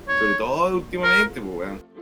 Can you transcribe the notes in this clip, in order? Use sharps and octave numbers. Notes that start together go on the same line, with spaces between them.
C#5
A#4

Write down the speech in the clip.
Sobre todo últimamente, pues, weón.